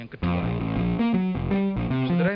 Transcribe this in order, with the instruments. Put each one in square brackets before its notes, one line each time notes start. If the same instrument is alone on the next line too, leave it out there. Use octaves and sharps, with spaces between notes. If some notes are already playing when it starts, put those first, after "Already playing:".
[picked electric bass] F2
A#1
A1
A#1
A#3
F#3
F1
G3
A#1
C3
F3